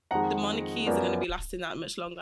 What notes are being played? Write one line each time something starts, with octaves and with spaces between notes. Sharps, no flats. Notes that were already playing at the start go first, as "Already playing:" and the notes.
F2 D#3 G#3 F#5 A#5
F#2 F3 B3 A#4 D5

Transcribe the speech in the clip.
the monarchy isn't going to be lasting that much longer.